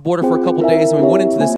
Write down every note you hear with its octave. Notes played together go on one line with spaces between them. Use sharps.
C4 F4 G#4 C5 G5
E4 A#4 E5 G#5
C4 E4 G4 C#5 E5
A#3 F4 C5 E5 G#5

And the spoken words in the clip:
border for a couple days and we went into this